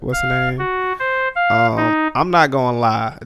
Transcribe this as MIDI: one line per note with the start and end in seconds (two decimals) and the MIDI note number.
0.12 0.49 77
0.59 0.93 66
0.99 1.28 72
1.35 1.67 77
1.76 2.07 63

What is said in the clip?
What's the name? Um, I'm not gonna lie.